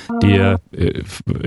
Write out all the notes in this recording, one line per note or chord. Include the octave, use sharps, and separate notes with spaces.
A#3